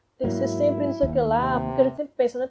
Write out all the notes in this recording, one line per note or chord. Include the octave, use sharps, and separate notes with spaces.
G#2 F#3 A#3 E4
D#2
C3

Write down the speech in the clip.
tem que ser sempre não sei o que lá, porque a gente sempre pensa, né?